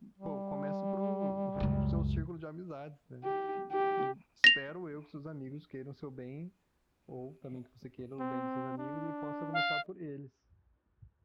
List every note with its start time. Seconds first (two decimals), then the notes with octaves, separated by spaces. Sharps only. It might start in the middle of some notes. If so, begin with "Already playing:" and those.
0.18 G3
1.60 C#2 F#2
3.24 G4
3.72 G4
4.44 A#6 F7
8.19 C4
8.78 D4
9.53 F5